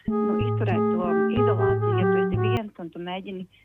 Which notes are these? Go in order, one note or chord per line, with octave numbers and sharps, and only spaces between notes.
A3 G#4
A2
A3 G#4
A3 G4
A2 G#4
G4
A2
G#4
F#4
F#3 G4
A2 F#4